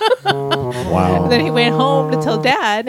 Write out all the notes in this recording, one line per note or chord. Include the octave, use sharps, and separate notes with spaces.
C#3
B2
B2
F#3
D#3
E3
D#3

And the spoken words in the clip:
Wow. then he went home to tell dad,